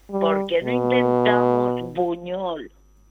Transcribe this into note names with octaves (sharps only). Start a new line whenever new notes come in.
G3
B2